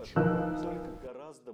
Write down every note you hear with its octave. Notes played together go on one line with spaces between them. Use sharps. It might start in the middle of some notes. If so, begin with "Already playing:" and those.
E3 F3 D#4 A#4 E6 F#6